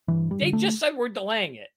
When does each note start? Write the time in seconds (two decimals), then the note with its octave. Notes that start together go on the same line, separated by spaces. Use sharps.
0.08 G2 E3
0.31 G3
0.42 D3
0.53 A3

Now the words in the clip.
They just said we're delaying it.